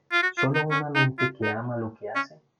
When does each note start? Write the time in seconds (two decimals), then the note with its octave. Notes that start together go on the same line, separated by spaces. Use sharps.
0.12 F4
0.22 F#4
0.38 F4
0.55 D#4
0.71 C#4
0.95 D#4
1.19 F4
1.43 D#4
2.15 C#4